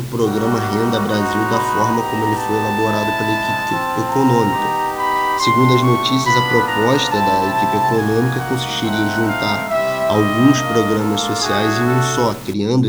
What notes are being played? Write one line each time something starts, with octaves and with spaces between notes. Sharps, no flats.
G3 A#3 D#4 F#4
G#3 B3 D#4 F#4
B5
B3 D#4 G4 A#5
A5
G#3 C4 E4
C4 F4
A#5
B3 D#4 G4
B5
A3 D4 G4 C6
C#6
B3 D4 F4 B5
A#5
C4 E4 G4 A5
A#3 D#4 F#4 G#5
F#5
A3 C4 D#4
F5
G3 C4 E4 G4 E5
D#5
A#3 D4 F4
A4
A3 D4 F#4 G#4
A4